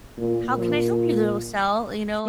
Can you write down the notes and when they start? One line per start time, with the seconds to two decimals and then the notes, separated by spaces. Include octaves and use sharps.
0.18 A#2
0.46 A#2